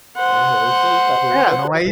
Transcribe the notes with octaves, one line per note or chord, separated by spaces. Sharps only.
C5 F#5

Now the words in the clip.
É, é isso aí, tá ruim. É, tá não é ruim.